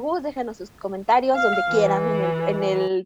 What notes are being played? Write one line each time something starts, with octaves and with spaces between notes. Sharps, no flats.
F5
E3